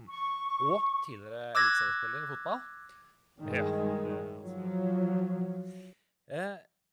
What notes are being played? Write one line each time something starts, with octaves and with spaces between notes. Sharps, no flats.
C#6
D6 E6 F#6 G#6 A#6
G2 D#3 G#3
F3 F#3